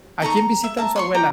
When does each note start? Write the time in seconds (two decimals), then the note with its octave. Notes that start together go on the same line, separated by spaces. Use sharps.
0.22 D#4 A4 A#5 C#6
0.37 A#5
0.64 E5
0.77 E5 A5 A#5
0.96 C#5 C6 C#6
1.14 D5 G5 A#5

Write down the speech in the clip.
¿a quién visitan su abuela?